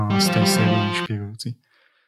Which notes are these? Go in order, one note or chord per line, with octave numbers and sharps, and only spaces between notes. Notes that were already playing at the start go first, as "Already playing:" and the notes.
G3
F3
G3
F3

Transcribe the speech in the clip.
z tej série Inšpirujúci